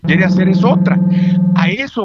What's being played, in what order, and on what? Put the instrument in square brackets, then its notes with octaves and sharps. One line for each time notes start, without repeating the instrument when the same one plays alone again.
[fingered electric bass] E3 F#3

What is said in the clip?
quiere hacer es otra. A eso